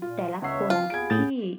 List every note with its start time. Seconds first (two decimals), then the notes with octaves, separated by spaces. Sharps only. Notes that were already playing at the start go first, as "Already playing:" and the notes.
0.02 A#2 F4
0.42 C#2 C#5 E5 F#5 C7
0.70 F3 C4 F4
0.90 D#2 B3 G#4 G#6 D7
1.10 A2 D#6 G6 A6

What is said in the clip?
แต่ละคนที่